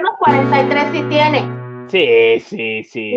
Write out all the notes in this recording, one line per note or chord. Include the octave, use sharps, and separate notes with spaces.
B2 A3 B3 C#4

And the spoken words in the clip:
unos 43 sí tiene. Sí, sí, sí.